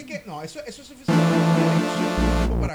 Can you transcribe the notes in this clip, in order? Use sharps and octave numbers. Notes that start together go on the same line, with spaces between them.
E3 F3 A3 D4
A#1